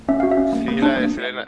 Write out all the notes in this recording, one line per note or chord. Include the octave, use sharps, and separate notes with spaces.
C#4 E5
F#4 F5
E5
C#4
A#3
A#3
D4
A#3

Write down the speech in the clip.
Sí, la de. Selena.